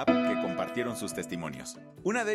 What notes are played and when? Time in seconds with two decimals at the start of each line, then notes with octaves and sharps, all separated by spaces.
0.08 B3 E4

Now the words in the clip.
app que compartieron sus testimonios. Una de